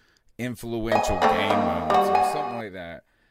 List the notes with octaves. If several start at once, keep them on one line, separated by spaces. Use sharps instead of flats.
D#5 G#5
A3 C4 D4
D#3 A#3
G3 F#4
G#5